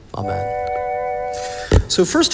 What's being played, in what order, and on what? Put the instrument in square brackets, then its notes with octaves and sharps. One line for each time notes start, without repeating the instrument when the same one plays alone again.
[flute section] B4 D5 F#5